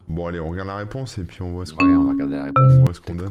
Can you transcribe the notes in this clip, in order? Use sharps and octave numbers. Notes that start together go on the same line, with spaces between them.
C#4
C3